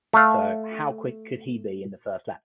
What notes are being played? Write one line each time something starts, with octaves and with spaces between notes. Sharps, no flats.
A3 F5